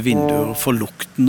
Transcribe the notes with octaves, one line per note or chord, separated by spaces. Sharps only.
D3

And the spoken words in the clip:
vinduer for lukten